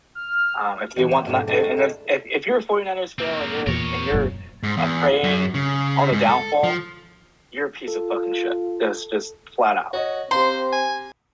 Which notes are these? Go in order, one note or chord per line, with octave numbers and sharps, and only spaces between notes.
F6
A#2 E3 F#3 G3
F#3 B3 E4 G4
F2 G#2 B2 D4 F4
A3 C4 D4 D#4 A4
C4 F#4 F5
G#3 B4 A5
A#3 C4
E2 A#2 A#4 C#5
E1 F#2 A#2
G#2
E2
F#2
C#3
G#2
A4
F3
F4 A4
F#4 C#5 D#5
C4 G4 C5 F5 A#5 C6
G#5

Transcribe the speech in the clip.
Um, if they want to not, and if, if, if you're a 49ers fail and you're and you're uh, praying on the downfall, you're a piece of fucking shit. That's just flat out.